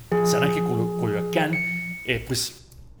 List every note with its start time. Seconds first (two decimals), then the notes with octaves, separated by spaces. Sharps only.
0.12 F3 G#4
1.53 C#7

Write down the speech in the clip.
San Ángel, Coyoacán, eh, pues